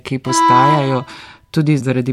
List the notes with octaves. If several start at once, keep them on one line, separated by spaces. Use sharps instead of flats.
E4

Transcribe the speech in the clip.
ki postajajo tudi zaradi